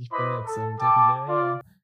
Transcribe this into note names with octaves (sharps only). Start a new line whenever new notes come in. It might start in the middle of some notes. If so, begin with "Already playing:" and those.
E4 B4 C5 D#5 B5 D6
A4
A4 G5 A5 D6
F4 D5